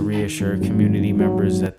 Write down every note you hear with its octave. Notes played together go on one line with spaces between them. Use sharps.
D#3
D#3
F#2
G#1
D#3
D#3
F#3
F#3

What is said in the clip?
reassure community members that